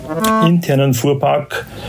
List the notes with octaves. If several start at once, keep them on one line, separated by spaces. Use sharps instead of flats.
C3
D#3
E3
A3